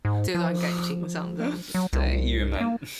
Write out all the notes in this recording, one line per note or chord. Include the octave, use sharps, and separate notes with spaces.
G#2
F3
F#3
C2
A#3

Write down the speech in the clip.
这段感情上这样子。对，议员蛮